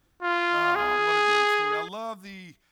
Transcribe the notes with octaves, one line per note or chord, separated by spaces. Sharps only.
F4
G#4